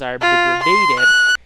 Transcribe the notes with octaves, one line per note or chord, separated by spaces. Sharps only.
F4
C6
F#6